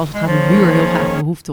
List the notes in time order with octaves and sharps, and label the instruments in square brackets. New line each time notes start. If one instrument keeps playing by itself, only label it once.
[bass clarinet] G#3
[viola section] D#3 A#3 C#4 G#4 C#5 [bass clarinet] F3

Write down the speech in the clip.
als het gaat om huur, heel graag de behoefte